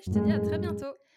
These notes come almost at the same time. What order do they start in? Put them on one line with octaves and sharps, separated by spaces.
F#2 A2 G#3